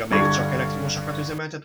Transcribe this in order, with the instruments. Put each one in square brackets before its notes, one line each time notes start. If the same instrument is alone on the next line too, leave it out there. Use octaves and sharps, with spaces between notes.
[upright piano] G2 D3 G3 C#6 G#6